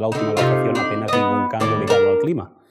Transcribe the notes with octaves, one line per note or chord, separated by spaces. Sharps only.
D3 D#4
C3 D#4 F4
D4 D#4
B3 D#5
D#2 A2 D5
D4 A#4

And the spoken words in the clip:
la última glaciación apenas ningún cambio ligado al clima,